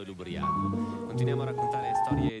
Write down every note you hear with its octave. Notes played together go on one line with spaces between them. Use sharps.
D#1
C#6
G2
A#3
A#4
B2
G#4
G#5
G5
A5
D2